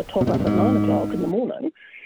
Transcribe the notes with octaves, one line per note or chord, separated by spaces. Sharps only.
B2
A2
C3
G2
G#2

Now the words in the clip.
a top up at nine o'clock in the morning.